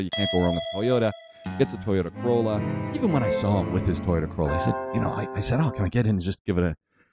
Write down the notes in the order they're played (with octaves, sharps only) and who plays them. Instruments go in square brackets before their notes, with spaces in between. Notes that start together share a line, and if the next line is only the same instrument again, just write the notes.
[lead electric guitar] E5
F#2
[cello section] G#2 A3 C4
F2 G#2 C3 E3 D#4
G#3 A3 B3 A4 C5
F2 G#2 C#3 G#3 C#4 E4
F2 A#3 C#4
[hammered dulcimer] C3 C5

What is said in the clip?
You can't go wrong with a Toyota. Gets a Toyota Corolla. Even when I saw him with his Toyota Corolla, he said, you know, I, I said, oh, can I get in and just give it a,